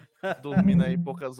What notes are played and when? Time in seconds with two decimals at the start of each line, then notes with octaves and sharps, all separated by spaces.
0.56 F#3
0.65 G3
0.74 F3